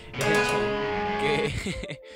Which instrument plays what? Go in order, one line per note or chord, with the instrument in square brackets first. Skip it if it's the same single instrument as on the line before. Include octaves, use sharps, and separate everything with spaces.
[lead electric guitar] B2
[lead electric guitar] C#3 [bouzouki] G#3
[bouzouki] B3
G#3
[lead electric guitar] G#2
F#2
F#2